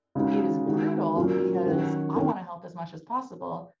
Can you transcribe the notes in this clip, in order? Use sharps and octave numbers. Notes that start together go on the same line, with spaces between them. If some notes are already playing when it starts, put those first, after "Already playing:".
C#3 G#3 D#4 F#4
D#3 G#3 D#4 F#4
A#2 F#3 A#3 C#4
D#3 F#3 C#4 F#4
D#3 A#3 D#4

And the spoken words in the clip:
it is brutal because I want to help as much as possible.